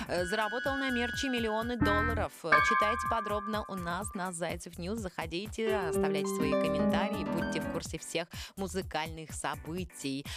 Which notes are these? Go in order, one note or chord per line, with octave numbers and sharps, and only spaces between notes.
F#6 G#6
E1 C4 D4
C6 D6 G6 G#6 C#7
G4
G3
C6
C4
D5
G#3
E5
D4
E2
G6
C#4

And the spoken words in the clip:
заработал на мерче миллионы долларов. Читайте подробно у нас на Зайцев News. Заходите, оставляйте свои комментарии, будьте в курсе всех музыкальных событий.